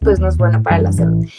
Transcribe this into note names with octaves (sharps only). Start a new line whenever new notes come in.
C#2 C#4
D#2
A2
F#2 E3 G3 D4
A1 E3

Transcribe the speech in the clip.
pues no es bueno para la salud.